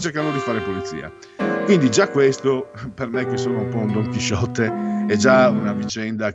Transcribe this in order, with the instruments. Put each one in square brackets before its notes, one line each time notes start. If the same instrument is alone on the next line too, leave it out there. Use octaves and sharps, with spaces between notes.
[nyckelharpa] F4 G4
[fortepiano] E3 F#3 G#3 A#3 C4 D4
[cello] B2 [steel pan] G4 [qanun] F#5
[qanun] B3 E5 F#5
B3
[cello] G#3 [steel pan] F4
[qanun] B2 D3 C#6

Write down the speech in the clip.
cercando di fare pulizia. Quindi già questo, per me che sono un po' un Don Chisciotte, è già una vicenda